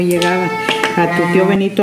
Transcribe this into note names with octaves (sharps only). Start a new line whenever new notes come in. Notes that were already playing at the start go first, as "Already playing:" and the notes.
A4
F3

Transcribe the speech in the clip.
llegaba. A tu tío Benito